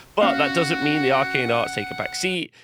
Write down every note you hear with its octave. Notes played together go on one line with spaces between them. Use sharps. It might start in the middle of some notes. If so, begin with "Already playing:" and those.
C#4 D4 F#4 F5 F#5